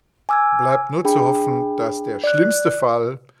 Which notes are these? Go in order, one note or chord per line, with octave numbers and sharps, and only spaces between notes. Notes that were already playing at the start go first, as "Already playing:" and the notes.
G#5 D6 E6 F6 G#6
D4 G#4 G5 B5
D5 F#6